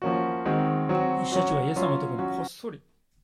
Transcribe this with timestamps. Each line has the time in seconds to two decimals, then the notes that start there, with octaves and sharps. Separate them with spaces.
0.02 F3 A#3 C#4 F#4
0.46 D#3 G#3 C4 F#4
0.89 F#3 C4 F#4
1.32 F#3 C#4 F#4
1.76 F#3 C#4 F4
2.19 F#3 C#4 F#4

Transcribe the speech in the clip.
弟子たちはイエス様のところにこっそり、